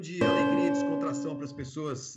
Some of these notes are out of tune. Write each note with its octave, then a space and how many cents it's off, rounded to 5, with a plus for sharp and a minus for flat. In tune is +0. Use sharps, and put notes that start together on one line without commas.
C#4 +45 C5 +0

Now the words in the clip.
de alegria e descontração para as pessoas